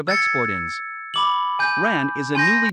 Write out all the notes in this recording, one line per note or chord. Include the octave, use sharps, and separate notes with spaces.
E6 G#6 A6 C#7
B5 D6 F#7
G#5 G6
G#5 C6 G6 A#6